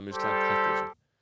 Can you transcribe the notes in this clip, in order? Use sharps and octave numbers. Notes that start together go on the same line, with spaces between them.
G3 G4 A4 C5